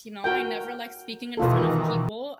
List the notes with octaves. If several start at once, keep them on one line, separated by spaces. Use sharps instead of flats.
F#4 A#4 G5
B2 D#3 E3 F4 A4